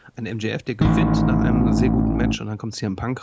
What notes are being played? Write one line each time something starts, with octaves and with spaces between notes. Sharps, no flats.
A1 D#3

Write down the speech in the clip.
ein MJF, der gewinnt nach einem sehr guten Match und dann kommt hier ein Punk